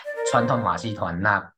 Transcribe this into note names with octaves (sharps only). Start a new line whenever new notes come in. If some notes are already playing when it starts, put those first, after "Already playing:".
D5
A#4
C5